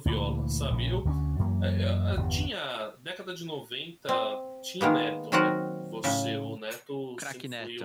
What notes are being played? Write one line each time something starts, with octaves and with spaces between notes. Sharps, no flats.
D2 A#2 E3
A#1 C#3
D2 D3 C#4
F#2 E3 A#3
G1 E2 G2
C4
D#3 G#3 A#3 B3
D#3 F#3 C4 F#4 A#4 F#5
A2 C#3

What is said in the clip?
Viola, sabe? Eu, eh, eh, tinha, década de 90, tinha o Neto, né? Você, o Neto Craque Neto.